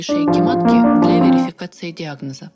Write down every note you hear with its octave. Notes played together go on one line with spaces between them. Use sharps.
D4
F3
F3
A#3
D4
F3
C4